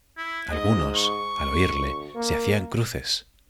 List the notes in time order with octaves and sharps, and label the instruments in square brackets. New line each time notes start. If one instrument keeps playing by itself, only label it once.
[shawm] E4
[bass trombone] G#2 [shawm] D#5
[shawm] C#6
[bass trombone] D2
A#3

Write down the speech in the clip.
Algunos, al oírle, se hacían cruces.